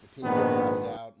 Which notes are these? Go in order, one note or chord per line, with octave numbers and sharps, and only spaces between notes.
A#1 G#2 D#3 B3